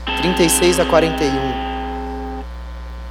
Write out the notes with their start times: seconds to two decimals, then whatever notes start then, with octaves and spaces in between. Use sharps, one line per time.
0.08 C4 G#4 A5